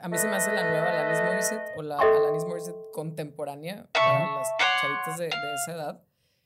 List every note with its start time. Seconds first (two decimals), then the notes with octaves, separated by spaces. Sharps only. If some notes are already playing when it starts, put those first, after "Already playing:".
0.12 A3 A4 B4 D#5
1.99 A4 D#5 E5 G5 C6 C#6
3.95 E5 A5 C#6
4.59 C#5 F#5 C6 D6
5.31 F5